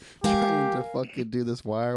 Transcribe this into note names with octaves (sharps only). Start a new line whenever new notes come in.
G#3 G4 A#4 F5 G#5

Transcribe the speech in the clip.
trying to fucking do this wire.